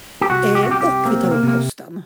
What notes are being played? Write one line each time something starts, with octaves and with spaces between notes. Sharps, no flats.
G4
C2 F#4
G4
F#4
C3 G4
G4
A#3 C4
A#3
C3 A#3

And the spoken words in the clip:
Eh, och vi tar upp kosten.